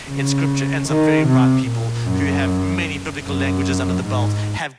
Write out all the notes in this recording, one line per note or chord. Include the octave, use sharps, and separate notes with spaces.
C#3
D#3
C3
A#2
F#2
F#2
G#2